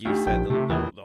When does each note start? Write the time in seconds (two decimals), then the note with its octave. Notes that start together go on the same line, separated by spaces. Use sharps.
0.05 D2 D#4 F4 G4
0.27 A#1 G5
0.50 C3 A3
0.70 A#1 D#2 E3